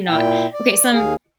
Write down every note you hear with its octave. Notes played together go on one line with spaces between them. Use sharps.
A#2 E4 G5
D5
D#2 G#4 F5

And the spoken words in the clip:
not. Okay, some